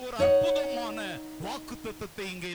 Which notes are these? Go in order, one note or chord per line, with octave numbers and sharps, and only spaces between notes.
D#4 C#5 D#5 F#5